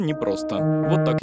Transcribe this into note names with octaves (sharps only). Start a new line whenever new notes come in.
D#4
D#4
D#3
D#3